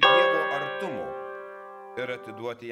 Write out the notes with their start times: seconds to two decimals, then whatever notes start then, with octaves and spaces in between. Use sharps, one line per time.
0.03 G3 C5 C#5